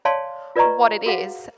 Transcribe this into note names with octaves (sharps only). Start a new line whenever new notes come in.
C#5 D5 F5 G#5 A5 C6
F4 B4 D5 D#5 A#5 C#6
F#4 G#4 F5 F#5